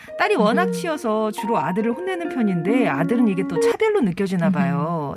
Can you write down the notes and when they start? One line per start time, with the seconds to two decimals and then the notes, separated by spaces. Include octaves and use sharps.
0.08 D#5
0.52 A#4
0.94 F4
1.38 A#5
1.81 C5
2.25 F4
2.68 C#4
3.11 C#4
3.56 A#4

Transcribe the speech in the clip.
딸이 워낙 음. 치여서 주로 아들을 혼내는 편인데 아들은 이게 또 차별로 느껴지나 봐요.